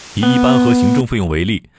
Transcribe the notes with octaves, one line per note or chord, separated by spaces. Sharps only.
B3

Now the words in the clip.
以一般和行政费用为例，